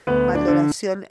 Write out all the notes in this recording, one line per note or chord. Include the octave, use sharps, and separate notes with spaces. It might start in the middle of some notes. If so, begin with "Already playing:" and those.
D2 B3 B4
D4 D5
D3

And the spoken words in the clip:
valoración